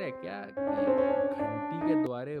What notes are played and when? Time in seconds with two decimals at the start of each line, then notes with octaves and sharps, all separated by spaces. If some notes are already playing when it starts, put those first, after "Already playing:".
Already playing: C4
0.57 C#4
0.67 D4
0.77 C#4
0.87 C4
0.98 C#4
1.08 D4
1.19 C#4
1.39 D4
1.81 D#4